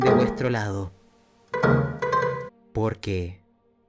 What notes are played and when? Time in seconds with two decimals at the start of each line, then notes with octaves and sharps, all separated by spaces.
0.02 G4
0.07 G#2 F3 A#3 G#4
1.54 B4
1.63 D#2 C#3 F3 G#3 A#4
2.02 B4
2.13 C5
2.22 B4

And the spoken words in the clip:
de vuestro lado. Porque